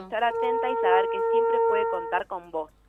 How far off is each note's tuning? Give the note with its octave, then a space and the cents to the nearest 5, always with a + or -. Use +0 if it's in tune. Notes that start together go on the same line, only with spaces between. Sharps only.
A#4 -30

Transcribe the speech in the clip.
estar atenta y saber que siempre puede contar con vos,